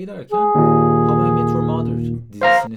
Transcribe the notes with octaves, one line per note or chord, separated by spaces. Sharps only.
G#4
D#2 A#2
C5 F5 A#5